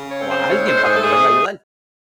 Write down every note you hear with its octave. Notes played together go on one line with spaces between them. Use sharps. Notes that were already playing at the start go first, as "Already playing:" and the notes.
Already playing: C#3
C#5
C4
C5
G#2 C#5
C5
A3
G#4
A4
G#2 G#4